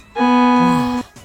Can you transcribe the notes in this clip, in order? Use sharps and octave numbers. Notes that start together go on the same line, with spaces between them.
B3 G#5